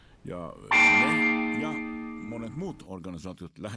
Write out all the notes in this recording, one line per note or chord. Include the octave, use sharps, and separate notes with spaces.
A#3 D#4 G#4 F5 G5 A5